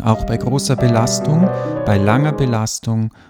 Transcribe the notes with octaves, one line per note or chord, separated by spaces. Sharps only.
G3 D#5 F5
G3
G3
B2 D5 E5
G3
B2
B3 C5 D5
D#3
B4 C#5
G#3
D#3 A#4 C5
G#3